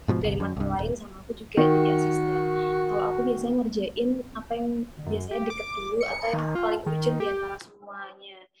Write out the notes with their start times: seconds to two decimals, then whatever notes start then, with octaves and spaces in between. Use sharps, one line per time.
0.08 G#2 B2 F3
0.21 G1 C2
0.40 F#2
0.57 C2 G2
0.79 D#1
1.57 D#3 F#4
5.06 F#2
5.31 G4
5.50 D6
6.01 C#7
6.33 D#3
6.55 F4
6.86 D#3
7.20 G4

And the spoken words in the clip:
dari matkul lain sama aku juga jadi asisten. Kalau aku biasanya ngerjain apa yang biasanya deket dulu atau yang paling urgent di antara semuanya.